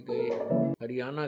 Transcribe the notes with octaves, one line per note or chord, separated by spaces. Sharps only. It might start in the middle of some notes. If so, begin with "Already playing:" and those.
A4
A#4
C#5
D5
C#3 E3 A3 C#5 E5